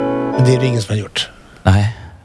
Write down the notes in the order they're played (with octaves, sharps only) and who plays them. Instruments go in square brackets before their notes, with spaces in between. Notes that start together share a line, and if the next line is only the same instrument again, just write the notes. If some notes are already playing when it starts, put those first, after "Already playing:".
Already playing: [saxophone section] B2 A3 E4 B4 [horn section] C#4
[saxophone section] A3 D4 F#4 B4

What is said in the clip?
Men det är det ingen som har gjort. Nej.